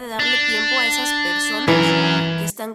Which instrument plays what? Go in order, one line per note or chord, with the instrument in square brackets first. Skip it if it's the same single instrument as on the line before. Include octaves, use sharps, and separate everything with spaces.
[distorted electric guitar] D4
[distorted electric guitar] F#2 A#4 [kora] E3